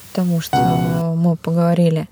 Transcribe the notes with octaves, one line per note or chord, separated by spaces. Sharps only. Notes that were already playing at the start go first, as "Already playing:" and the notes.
C#2 B2 F#5